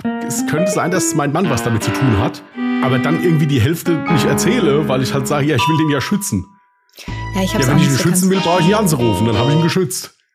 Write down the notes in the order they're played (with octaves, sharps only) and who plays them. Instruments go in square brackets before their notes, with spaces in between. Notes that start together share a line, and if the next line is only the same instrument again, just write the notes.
[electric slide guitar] A#3
C4
D#5
A4
E4
[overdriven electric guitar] A#2
D3 G3
[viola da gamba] B3 G4
[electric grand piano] C#4
D2 G#3 G#5 D#6 C#7
[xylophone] B5 D6 E7 F7
[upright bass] A1 [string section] B5
[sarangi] E4
[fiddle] D#4 G#5
[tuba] D#2
[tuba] F2 [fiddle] D#4
[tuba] A#2 [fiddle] D#5 A#5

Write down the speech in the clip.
es könnte sein, dass mein Mann was damit zu tun hat, aber dann irgendwie die Hälfte nicht erzähle, weil ich halt sage, ja, ich will den ja schützen. Ja, ich ja, wenn ich ihn schützen will, brauche ich ihn anzurufen, dann habe ich ihn geschützt.